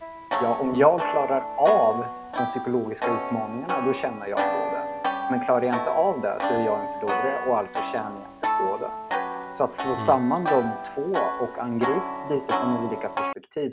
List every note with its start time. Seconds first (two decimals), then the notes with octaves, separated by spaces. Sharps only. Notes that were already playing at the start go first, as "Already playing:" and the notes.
Already playing: E4
0.31 C#3 F#3 A3 C#4
0.98 E3 A3 D4
1.65 B2 F#3 B3 F#4
2.33 A3 E4 G4
3.02 B2 A3 C#4
3.69 E3 G3 C#4
4.37 C#3 G3 B3 D4
5.04 G3 C#4 G4
5.72 B2 A3 E4
6.40 C#3 G3 D4
7.08 F#3 B3 F#4
7.75 G3 C#4 E4
8.43 A3 E4 A4
9.11 F#3 C#4 G4 B4
9.78 A3 C#4 F#4
10.46 G3 B3 E4 G4
11.14 A3 C#4 F#4 B4
11.81 D3 F#3 C#4 E4
12.49 D3 F#3 C#4 E4
13.17 F#3 C#4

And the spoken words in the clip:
Ja, om jag klarar av de psykologiska utmaningarna, då tjänar jag på det. Men klarar jag inte av det så är jag en förlorare och alltså tjänar jag inte på det. Så att slå Mm. samman de två och angripa lite från olika perspektiv.